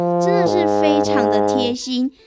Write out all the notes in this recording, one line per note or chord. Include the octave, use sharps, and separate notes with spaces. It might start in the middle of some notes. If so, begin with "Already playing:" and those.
Already playing: F3
G#2
G#2